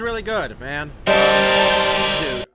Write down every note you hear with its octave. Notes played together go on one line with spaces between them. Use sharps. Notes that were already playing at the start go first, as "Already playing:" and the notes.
G3 G4 A#4 C5 D5 D#5 A5